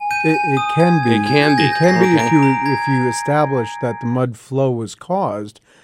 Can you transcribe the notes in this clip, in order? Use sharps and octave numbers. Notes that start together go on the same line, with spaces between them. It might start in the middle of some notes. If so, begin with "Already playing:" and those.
Already playing: G#5
G6 D#7
G#5
D#6
G#5 G#6
G#5
G#5 G#6
G6
G#5
A#6
G6
C7
A#6
A#5
D7
A#5 D7
A#5
A#5 G#6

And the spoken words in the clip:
It, it can be. It can be, It can be okay. if you if you establish that the mud flow was caused